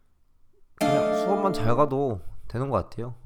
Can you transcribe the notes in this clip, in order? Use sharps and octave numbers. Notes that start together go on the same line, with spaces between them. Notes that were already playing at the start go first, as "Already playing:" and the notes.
A3 D4 D#5 F5